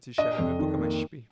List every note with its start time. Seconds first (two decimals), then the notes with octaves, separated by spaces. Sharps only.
0.18 D4 D#5
0.38 F2
0.59 D#3
0.78 A#3